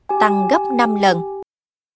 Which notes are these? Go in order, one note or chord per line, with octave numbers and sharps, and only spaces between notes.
G4 G#5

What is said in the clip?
tăng gấp 5 lần